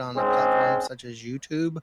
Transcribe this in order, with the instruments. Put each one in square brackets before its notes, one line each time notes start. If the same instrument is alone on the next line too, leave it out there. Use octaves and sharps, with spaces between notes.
[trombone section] G#2 G#3 C4 C#4